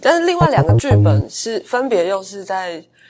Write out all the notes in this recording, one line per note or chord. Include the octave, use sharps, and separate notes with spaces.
D#3
C#3
G#2
A#2
G#2